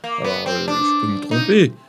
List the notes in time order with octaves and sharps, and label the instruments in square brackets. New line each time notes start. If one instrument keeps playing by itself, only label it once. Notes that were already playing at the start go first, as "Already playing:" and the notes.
[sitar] A#3
B3
C4
D4
D#4